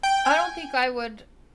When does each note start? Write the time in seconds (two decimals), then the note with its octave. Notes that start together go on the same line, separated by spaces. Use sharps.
0.03 G5
0.14 G5
0.25 G#5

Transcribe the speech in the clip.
i don't think i would